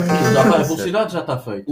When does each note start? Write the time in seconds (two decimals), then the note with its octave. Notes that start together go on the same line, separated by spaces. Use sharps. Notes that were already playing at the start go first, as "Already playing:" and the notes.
Already playing: F3
0.09 D#3
0.24 A3
0.39 D#3